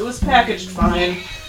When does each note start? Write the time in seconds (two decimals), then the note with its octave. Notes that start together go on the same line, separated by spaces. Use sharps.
0.22 F#3
0.81 G#3
0.86 F#3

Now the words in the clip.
It was packaged fine.